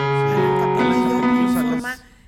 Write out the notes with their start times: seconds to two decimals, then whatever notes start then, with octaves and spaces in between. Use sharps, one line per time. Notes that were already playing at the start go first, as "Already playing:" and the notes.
Already playing: C#3
0.37 F#3
0.79 B3
1.23 B3